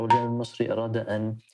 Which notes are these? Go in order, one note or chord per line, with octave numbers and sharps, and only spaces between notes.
A#5